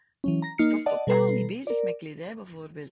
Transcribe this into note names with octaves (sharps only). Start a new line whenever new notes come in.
E3 F#3 C#4
A#5 A#6
A#3 D#4 F6 C7 C#7
D5 D#5 F#5 A5
B2 G3 A4 B4 A#5 C7
A#4 D5